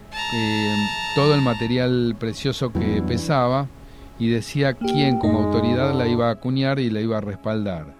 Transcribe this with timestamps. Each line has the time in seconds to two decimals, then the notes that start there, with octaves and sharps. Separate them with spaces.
0.12 A5 A#5
2.75 F2 E3 F#3 G3 B3 D4 E4
4.81 C#2 A2 A#3 G4 G5
5.23 F#2 G#3 D#4 D#5
5.76 C2 D3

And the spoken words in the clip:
eh, todo el material precioso que pesaba y decía quién como autoridad la iba a acuñar y la iba a respaldar.